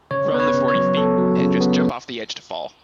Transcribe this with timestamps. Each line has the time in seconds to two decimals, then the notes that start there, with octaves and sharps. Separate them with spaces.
0.11 C#3 C#5
0.32 B3 B4
0.40 C#5
0.53 C#3
0.68 C#5
0.75 F#3
0.96 B3 A4
1.18 F#3
1.39 C#3
1.60 B3